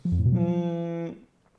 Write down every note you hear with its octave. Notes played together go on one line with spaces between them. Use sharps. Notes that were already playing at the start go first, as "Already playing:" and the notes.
F3
F2
A2
B2
F#3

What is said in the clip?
Hmm,